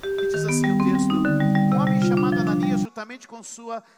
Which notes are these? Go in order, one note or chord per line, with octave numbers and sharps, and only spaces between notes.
G4
G4
D#3
B3
G3
C4
G3
D#4
D3
G3
G3
C3
G3
F4
D4
F3
D4
G3